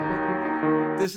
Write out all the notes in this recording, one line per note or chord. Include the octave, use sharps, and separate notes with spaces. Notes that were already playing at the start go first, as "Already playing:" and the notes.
Already playing: D#2 D#3 D#4
F#3
F#3
D#4
D#3
D#3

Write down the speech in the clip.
would. This